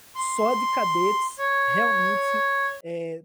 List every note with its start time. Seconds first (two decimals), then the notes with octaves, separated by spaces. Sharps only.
0.15 C6
1.38 C#5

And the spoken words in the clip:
só de cadetes realmente é,